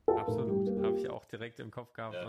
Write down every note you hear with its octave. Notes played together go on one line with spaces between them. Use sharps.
F4 A4
A2 A#4
G3 G4
A#3
G4
F4